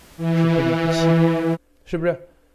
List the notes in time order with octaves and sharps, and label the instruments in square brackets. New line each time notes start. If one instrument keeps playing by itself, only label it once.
[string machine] E3